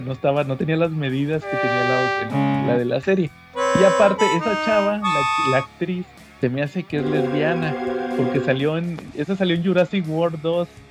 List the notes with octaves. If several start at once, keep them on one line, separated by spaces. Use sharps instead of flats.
G4 D5
C#3 G#3
C4 B4 C#5
A4 B5
D#4
A5 C#6 D#6
B3 F#4 G4 C5 F5 G#6